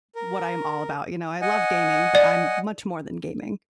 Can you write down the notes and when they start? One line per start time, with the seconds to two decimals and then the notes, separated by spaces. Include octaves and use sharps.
0.15 A#4
1.41 D#5 F#5 G#5
2.15 D5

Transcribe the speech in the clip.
what I am all about. You know, I love gaming, but I'm much more than gaming.